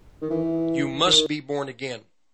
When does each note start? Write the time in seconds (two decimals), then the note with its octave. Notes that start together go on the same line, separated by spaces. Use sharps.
0.22 D#3
0.30 E3
1.06 D#3